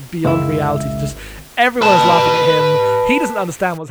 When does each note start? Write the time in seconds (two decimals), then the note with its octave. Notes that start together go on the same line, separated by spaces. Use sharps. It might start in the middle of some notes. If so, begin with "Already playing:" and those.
0.25 C#2 F#2 E4
0.80 G#1
1.82 B4 A5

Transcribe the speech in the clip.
beyond reality to just everyone is laughing at him. He doesn't understand what's